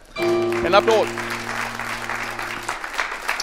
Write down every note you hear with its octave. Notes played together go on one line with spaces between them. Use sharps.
A1 A#2 E5 D6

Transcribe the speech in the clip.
En applåd.